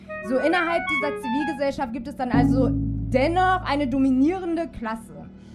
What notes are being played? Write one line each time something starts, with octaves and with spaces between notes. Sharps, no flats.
D#5
F#4
B4
G5
F#5
C#6
G#4
A5
G#5
A1 D#3 C4 C#4